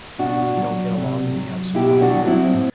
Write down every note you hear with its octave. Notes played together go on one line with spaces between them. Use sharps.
B2 D4 F#4
F#3
C3
F#3
B2 E4 G4
D4 F#4
F#3
C4 E4
A2